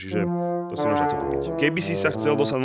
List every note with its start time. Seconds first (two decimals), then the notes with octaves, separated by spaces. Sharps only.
0.10 F3
0.76 D3
1.13 C#2
1.45 E3
1.77 G2
2.13 A2